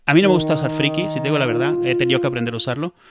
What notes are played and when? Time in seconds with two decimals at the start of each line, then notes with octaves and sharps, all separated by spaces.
0.22 D#3
1.47 F4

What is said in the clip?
A mí no me gusta usar friki, si te digo la verdad, he tenido que aprender a usarlo,